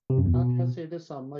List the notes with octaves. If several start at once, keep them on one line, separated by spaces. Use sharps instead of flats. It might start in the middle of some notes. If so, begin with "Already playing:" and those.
C3
F#2
E2
B2